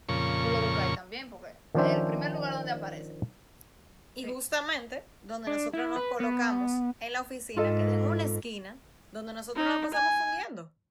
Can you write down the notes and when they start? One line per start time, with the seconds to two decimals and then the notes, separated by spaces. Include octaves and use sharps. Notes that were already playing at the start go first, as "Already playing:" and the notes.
0.09 F2 A#2 C#3 C#6
1.75 D#3 F3 C#4 D4 C5 E5
5.47 D4
5.73 E4
5.96 B4
6.20 B3
7.56 G#2 F4 A4 D#5
9.56 D#4
9.94 G#5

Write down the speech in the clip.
tú lo buscas ahí también, porque ahí es el primer lugar donde aparece. Y Sí. justamente donde nosotros nos colocamos en la oficina, queda en una esquina, donde nosotros nos la pasamos fundiendo.